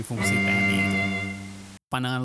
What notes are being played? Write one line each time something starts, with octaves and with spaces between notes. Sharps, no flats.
G2 F5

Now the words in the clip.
fungsi Betul. TNI gitu kan. Pandangan